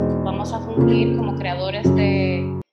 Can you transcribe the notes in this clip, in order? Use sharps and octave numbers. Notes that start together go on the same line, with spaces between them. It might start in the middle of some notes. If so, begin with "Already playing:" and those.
Already playing: E2 B2 G#3 C4 D#4
F2 C#3 F3 A#3
F#2 C#3 F#3